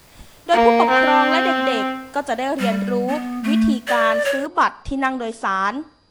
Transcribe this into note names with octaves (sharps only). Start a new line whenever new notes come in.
A#3
C4
G3
B3
A3
D5
C#5